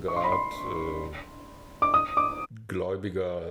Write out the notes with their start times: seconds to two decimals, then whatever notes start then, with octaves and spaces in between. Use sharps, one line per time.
0.08 C#6
0.16 C6
0.24 B5
0.32 C6
1.82 D6
1.94 D#6
2.17 D6